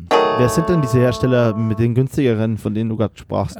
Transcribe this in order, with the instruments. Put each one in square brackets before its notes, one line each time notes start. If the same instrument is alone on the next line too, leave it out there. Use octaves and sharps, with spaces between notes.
[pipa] D#3 F#3 A3 G#4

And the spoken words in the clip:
wer sind denn diese Hersteller mit den günstigeren, von denen du gerade sprachst?